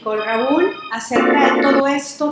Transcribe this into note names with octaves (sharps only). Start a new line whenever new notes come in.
D#6
A#3 C4 D4 F4 F#4 A4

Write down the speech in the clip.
con Raúl, acerca de todo esto